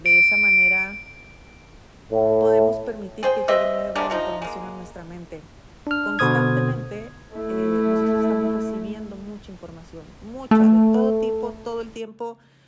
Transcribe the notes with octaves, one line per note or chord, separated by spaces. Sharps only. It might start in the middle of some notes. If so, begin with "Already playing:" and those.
D7
A2
G#4 C5 G5
C4 B4 D#5 E5
C3 G#3 A#3 D4
C3 F3 D#4
G#3 A#3
D4 F6
B2 D3 C5 D#6 G#6
A3 E4
A3